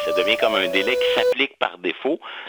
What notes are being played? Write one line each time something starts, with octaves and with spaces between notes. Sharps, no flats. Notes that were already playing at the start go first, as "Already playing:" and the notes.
Already playing: D5
E5
C#5
C#5
B4